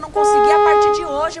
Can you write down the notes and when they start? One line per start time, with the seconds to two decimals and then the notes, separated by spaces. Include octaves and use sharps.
0.17 G#4